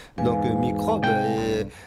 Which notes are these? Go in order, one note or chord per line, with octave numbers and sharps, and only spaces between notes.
E2 G#2 B4 F5 G#5
C3 G#3 G5
B1 G2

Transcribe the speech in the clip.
donc euh, microbes. Et